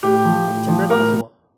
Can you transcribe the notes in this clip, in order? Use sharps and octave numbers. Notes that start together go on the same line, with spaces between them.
A2 G4
F3
A2
F3
A2 A#4